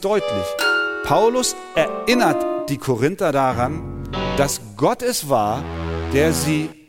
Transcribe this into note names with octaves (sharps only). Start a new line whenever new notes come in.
G#4 B4 D5
E4 F#4 G#4 F6 F#6
G3 A3 C5 D6
D4 E4 F4 D#5 A#5 C6
F1 G2 A#2 C#3
F#3 D#4 G4 B4
E2